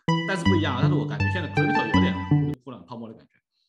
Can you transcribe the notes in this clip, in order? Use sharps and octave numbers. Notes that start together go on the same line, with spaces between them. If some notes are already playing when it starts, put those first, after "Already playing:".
E3 B5
G2 B5
D3
G2 A5
D3 G5
A5
F#2 B5
D3